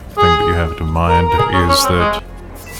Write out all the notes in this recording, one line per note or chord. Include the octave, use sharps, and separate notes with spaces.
G#4
A#4
A#4
G#4
C#4
C#4
C4
G#3